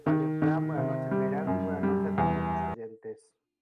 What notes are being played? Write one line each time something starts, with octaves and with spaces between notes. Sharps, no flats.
D#3
D#3
C3
G3
F#2
G3
E2